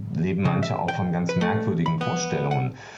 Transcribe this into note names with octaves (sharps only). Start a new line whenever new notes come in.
C#3
E5
G5
B4
A3
B5
B3
F#5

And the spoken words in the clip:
leben manche auch von ganz merkwürdigen Vorstellungen.